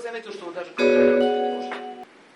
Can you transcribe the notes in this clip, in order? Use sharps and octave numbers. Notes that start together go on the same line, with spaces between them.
B3 F#4 G#4 B4 C#5 D5
F#5